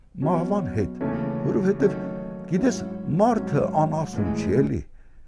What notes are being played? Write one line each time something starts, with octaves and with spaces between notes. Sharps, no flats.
B2 F#3 C#4
D#2 C#3 E3 A3 C#4
D#3 F#3 A3 C#4
G#2 F#3 C#4 E4
G#2 F#3 C#4
A2 E3 G#3